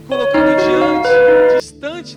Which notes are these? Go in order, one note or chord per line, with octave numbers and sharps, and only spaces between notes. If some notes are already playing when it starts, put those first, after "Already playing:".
C#5
D#4
F#4
F5
B4
D#4